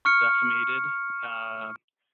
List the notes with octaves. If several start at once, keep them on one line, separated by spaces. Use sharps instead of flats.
C#6 F6 C#7